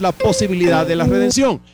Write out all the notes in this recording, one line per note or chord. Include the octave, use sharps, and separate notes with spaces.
C5
C3 A5
B3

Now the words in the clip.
la posibilidad de la redención.